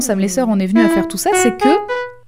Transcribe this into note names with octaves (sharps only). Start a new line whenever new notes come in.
E4
F#4
G#4
B4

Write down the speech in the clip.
Sam Lesser en est venu à faire tout ça, c'est que